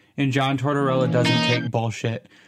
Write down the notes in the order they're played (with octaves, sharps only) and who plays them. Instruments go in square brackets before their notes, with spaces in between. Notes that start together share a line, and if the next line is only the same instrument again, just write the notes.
[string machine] E3 A#3 C#4
[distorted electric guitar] D#4 [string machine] G6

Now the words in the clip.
and John Tortorella doesn't take bullshit.